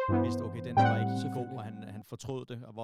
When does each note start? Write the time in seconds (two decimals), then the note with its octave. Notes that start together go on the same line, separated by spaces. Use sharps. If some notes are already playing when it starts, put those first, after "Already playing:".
Already playing: C5
0.08 G2 E3 B3
0.77 A2 G3 C4 G5
0.84 F#5